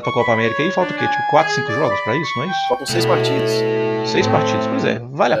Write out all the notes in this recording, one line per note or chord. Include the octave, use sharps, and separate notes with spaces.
C#6
B5
C#5
D4
G#5
G#4
D5
B5
C#6
G5
B2 A3 E4
A2 C4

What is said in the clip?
pra Copa América aí, falta o quê? Tipo 4, 5 jogos pra isso, não é isso? Faltam seis partidas. Seis partidas. Pois é, vale a É.